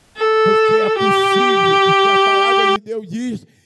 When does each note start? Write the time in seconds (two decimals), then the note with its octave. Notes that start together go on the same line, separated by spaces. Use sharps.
0.16 A4
0.98 G4